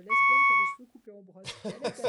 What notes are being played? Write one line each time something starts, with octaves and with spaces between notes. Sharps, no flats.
C#6